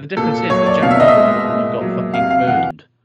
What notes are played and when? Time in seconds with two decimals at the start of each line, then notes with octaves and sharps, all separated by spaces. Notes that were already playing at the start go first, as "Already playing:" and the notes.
0.17 A#2 A4
0.50 F#3 C#5
0.66 D5
0.82 B2 F5
0.91 E5
1.00 D#5
1.08 E5
1.16 G#3
1.49 A#2
1.81 F#3
2.14 C3 F5
2.31 F5
2.47 E3 F#5